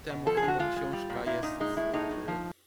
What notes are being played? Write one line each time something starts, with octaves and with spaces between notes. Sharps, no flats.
B2
F3 A4
G#4
D3
F#4
G#3 F4
G#3
G3
A#2
A#2 E4
A#2 D#4
G#3 D#4
A2 E4
A2 D#4
A2
F3